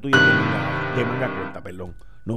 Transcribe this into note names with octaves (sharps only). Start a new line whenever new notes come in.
G2 C3 D#3 F#6